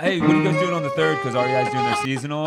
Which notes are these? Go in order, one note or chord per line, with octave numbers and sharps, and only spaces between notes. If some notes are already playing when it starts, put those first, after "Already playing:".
D#3
C#5
G4
G#4
G#4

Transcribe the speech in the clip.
Hey, what are you guys doing on the third? Because REI is doing their seasonal.